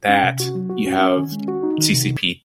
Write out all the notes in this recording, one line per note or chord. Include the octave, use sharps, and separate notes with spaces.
C#4
C3
F#4
F#3
F#4
C#4
C#4
D#3
G#3
F#4
D#4
D#3
C3